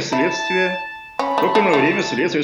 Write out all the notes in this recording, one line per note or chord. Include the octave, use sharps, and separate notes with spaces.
E4 A5
C#4 B5
A3
A3
A3 A5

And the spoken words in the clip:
следствия только на время следствия